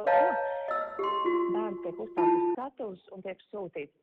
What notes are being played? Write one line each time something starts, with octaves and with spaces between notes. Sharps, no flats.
B4 C#5 D#5 F5 A5 A#5
D#5 E6
G4 C6
F4 F#4
E4 F4 A5 B5